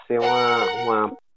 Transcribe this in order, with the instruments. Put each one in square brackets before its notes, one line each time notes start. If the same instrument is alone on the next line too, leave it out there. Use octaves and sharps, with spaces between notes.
[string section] A#4 F#5